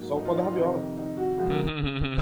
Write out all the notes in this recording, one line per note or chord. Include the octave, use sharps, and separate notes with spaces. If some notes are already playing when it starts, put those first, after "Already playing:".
Already playing: G#2 F#3 A#3
D#4
F4
D#4
F4
F2 C3 D#3 D#4
D#4
F#4
C#2 C3 F3 G#3 F#4
A#4